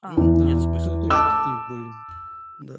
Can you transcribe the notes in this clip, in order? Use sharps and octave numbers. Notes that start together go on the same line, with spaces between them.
E2
A5 D6 E6